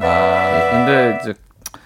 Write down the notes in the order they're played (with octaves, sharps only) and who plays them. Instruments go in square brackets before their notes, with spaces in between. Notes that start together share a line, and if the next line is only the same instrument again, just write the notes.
[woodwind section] B3 B4 D5 E5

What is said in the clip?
아. 그- 근데 이제